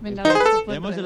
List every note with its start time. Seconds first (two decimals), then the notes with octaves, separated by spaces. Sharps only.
0.25 D#4
0.30 C5
0.35 G#4
0.40 B4
0.46 A4